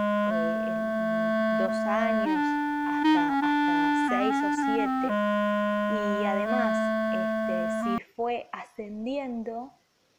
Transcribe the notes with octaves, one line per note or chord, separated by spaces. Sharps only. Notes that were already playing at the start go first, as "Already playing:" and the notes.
Already playing: G#3
A3
A3
D#4
D4
D#4
D4
C#4
D4
B3
C4
C#4
D4
D4
C#4
C#4
C4
G#3
A3
A#3